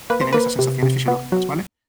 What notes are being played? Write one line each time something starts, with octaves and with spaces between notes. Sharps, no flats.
A#3 B4
C5
A#3 B4
C3
C3
B3
F#3